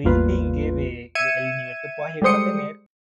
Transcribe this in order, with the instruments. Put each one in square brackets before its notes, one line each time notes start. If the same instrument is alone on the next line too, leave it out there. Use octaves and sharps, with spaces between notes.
[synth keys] A1 E2 G3 A#3 F4 B4
E5 G#6 C#7 D#7 E7
G3 G#3 A4 C5 D#6 C#7